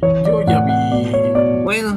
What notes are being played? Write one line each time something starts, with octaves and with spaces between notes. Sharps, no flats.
E3 C#5
D5
A2 F#5
F#5
B2 D5
C#5
B2 D5